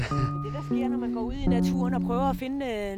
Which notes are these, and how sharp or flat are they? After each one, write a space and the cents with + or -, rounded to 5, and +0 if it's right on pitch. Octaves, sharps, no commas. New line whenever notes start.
D3 -30 D#6 -20
B3 -40 F#4 +0
F#3 -45 C#4 +0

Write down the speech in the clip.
Men det, der sker, når man går ud i naturen og prøver at finde øh,